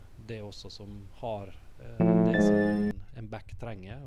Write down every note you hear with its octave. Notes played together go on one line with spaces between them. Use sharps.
A2 F3
G#2 G#3 A6